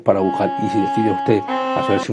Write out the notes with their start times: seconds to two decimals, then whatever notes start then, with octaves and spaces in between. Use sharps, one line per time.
0.17 C#4
1.48 C4